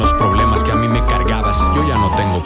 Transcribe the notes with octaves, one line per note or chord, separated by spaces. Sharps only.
D4 D6
B2 C#6
B2 C#6
A3 C#6
D4 D6
B2
B2 C#6
A3
G#3 D6
F#2 D6
F#2 C#6
E3 B5
G#3 A5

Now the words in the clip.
los problemas que a mí me cargabas. Yo ya no tengo